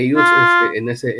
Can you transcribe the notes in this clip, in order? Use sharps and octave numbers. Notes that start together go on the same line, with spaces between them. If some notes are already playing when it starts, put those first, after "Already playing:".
F4